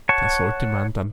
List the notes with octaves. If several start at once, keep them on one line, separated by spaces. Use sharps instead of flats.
C#5 F#5 A5 C#6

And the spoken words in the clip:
Da sollte man dann